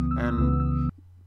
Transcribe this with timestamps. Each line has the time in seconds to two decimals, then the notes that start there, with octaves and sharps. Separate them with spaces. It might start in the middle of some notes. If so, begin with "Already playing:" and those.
Already playing: C#2 C#3 E3 B3 D#6
0.11 E6
0.38 C#2 C#3 E3 B3 E6
0.60 E6